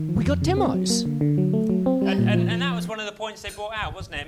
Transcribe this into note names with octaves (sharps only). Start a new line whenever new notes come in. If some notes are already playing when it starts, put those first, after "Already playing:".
Already playing: D#3
F3
F2
C#3
C4
F#3
A#3
D3
D3
F#3
A3
F#3
C4
G3
A#2
F3
F3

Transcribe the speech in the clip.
We got demos. And, and, and that was one of the points they brought out, wasn't it?